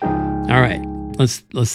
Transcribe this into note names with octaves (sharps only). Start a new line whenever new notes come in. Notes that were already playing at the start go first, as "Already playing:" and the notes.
C#2 F3 G#3 D#4 G#4 G5